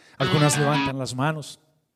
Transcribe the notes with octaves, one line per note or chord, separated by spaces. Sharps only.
F#3
D4
D2
C#3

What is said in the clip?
algunas levantan las manos,